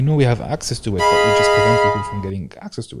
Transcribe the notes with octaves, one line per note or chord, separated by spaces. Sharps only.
G#4 D#5 F5 B5